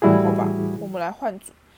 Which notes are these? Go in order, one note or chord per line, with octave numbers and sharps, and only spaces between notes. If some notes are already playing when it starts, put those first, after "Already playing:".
A2 E3 G3 E4 F#4 G#4